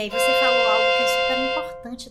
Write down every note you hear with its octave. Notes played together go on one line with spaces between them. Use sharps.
C5 F5